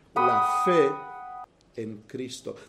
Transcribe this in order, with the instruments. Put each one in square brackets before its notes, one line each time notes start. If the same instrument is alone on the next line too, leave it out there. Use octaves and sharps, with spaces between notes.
[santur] F#5 G5 B5 D#6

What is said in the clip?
la fe en Cristo.